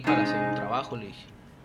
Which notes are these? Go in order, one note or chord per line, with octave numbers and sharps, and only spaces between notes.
C3 G#3 D#4